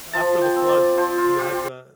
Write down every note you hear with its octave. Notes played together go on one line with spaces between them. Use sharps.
F3 A5
G5
C4
D5
F3 C5
F4
F4 G4